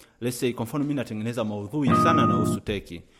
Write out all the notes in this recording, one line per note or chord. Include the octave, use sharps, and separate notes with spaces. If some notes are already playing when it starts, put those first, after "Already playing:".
E2 G2 A#2 D#5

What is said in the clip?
let's say kwa mfano mimi natengeneza maudhui sana yanayohusu teki.